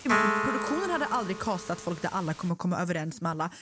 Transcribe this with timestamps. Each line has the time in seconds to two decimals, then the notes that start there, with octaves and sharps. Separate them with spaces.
0.10 G#3 A3